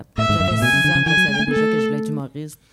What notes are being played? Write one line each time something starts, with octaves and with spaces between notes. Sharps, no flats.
A2 E5
G#2
F#2
A2
B2 G#5
C#3
D3
C#3
E3 G#5
F#3
G#3
A3
B3 A4
A3